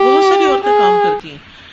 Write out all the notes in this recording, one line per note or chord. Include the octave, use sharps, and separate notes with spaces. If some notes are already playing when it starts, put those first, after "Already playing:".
Already playing: G4
G#4